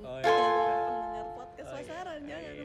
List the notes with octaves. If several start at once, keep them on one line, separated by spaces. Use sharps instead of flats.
F4 A4 G#5 C6